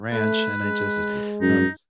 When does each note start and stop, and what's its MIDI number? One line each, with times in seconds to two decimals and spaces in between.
0.12 0.48 57
0.12 1.29 71
0.63 1.66 56
1.41 1.65 42
1.41 1.70 63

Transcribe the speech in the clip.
ranch and I just, mm-hmm. um,